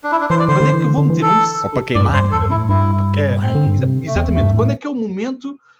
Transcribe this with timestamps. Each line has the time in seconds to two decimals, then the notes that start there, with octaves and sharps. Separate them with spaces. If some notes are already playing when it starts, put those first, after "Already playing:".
0.04 D4
0.12 E4
0.21 D4
0.30 E3 C5
0.40 D5
0.49 D3 C5
0.61 D3
0.73 E3
0.85 D3
0.98 D3
1.10 E3
1.22 A4
1.95 G2 D5
2.08 E2
2.14 G2 C5
2.32 E2 A4
2.44 G2
2.51 E4
2.56 A2
2.69 G2 E4
3.42 A2 C4
3.55 D3
3.67 G2
3.79 C3
4.07 A3
4.16 E2 C4
4.29 E2
4.34 A3
4.41 G2
4.53 A2